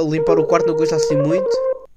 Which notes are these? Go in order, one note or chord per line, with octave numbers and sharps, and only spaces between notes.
A#4
G#4
A#4
A#4
C5
C#5
C#5
C5
A#4
C5